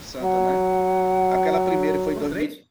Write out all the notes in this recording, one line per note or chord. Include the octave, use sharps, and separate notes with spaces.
F#3 F#5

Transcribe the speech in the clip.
Santa, né? Aquela primeira foi em 2000,